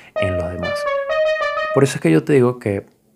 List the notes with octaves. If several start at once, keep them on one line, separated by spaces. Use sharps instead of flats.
D#5
D5
C#5
D#5
D#5
D5
D#5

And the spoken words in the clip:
en los demás. Por eso es que yo te digo que